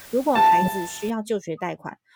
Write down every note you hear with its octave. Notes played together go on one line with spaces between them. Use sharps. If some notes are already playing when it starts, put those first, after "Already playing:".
A5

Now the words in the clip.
如果孩子需要就学贷款，